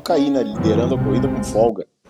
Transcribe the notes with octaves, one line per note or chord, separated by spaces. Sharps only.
C#4
F#2 D#3 E3 G3 B3 C4
F#1 C2 A2 C3 G#3 C4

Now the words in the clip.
cair, né? Liderando a corrida com folga.